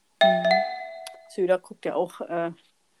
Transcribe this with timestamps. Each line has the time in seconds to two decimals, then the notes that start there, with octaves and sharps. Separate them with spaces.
0.21 E5 G5
0.45 E5
0.51 F#5